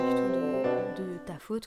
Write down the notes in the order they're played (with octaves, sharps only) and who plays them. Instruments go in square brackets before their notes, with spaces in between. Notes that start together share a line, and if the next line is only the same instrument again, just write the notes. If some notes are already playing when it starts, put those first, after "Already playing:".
Already playing: [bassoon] B2 [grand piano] C4
[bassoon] C3
D3
C3
[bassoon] B2 [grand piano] D4